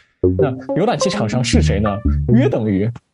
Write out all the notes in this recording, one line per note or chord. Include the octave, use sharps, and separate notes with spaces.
F#2
C3
C#4
C5
G#3
A#2
D#2
D5
D2
B2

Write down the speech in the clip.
那浏览器厂商是谁呢？约等于